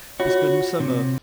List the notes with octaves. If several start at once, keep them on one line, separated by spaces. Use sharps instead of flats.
F4 F#4 C#5
C3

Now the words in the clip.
puisque nous sommes euh,